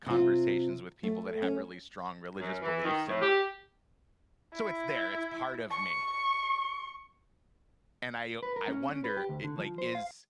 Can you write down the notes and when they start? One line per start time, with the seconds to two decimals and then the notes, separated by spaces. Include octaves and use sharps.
0.06 C3 F4
1.03 A3
1.42 C#4
2.38 F#2
2.61 E3
2.84 D#3
3.08 A2
3.21 G4
4.53 E4
5.70 C#6
8.43 B4
8.56 A#4
8.68 C#4
8.89 C#4
9.04 B4
9.17 G4
9.29 D2
9.44 D3
9.58 F3
9.78 C5
9.95 F5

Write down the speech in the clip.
conversations with people that have really strong religious beliefs and so it's there. It's part of me. And I I wonder it, like is